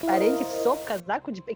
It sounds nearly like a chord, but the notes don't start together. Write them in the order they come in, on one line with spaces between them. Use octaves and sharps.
E4 F5 C5 D#5 A#4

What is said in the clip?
só casaco de pele?